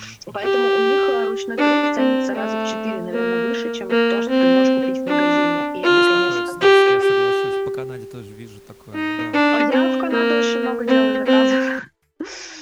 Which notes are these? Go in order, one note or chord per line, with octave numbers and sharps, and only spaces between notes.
G4
D4
C4
A3
A#3
A#3
C4
D4
F4
G4
G4
D#4
D4
C4
A#3
C4
C4